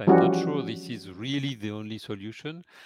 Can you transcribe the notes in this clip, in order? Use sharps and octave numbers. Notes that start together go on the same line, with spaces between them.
E3 F3 G3 C#4 F#4